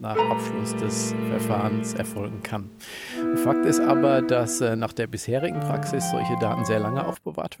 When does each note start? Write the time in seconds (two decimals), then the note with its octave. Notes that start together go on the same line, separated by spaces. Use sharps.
0.15 A#2 G3 A3 A4 B4 A#5
3.11 B3 E4
5.40 F5
5.54 D3
5.72 G#2
5.85 F3
6.01 G5
6.20 C6
6.40 C6
6.57 C#5
6.76 C#5
6.96 E3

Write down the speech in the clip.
nach Abschluss des Verfahrens erfolgen kann. Fakt ist aber, dass äh, nach der bisherigen Praxis solche Daten sehr lange aufbewahrt